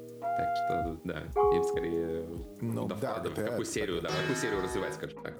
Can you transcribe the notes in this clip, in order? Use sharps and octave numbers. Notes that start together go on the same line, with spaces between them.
F5
G#4 F#5 G#5 C6 C#6 D#6
B2 D#3 F#4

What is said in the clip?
Так что, да, им скорее ну, да, вкладывать, да, в какую серию, да, в какую серию развивать, скажем так.